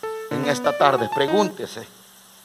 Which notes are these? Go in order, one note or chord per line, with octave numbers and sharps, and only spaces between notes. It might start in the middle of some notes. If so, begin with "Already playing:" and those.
A4
D3
B3
D5
F#4
G#5
A5
D#4